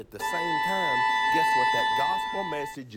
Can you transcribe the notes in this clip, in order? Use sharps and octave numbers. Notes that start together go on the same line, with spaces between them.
A5 B5